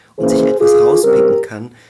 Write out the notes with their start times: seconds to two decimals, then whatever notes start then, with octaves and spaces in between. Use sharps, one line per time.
0.18 C#3 E3 A#3 C#4 G#4 C5
0.60 F4 G#4
1.02 C#3 G3 C4 G4 A#4